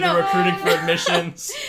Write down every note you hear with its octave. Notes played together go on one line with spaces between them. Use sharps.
G4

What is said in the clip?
no. the recruiting for admissions.